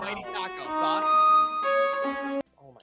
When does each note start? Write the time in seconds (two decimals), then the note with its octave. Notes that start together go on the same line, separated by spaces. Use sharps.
0.24 F#4
0.67 D#4
1.04 D#6
1.63 C#5
2.04 C#4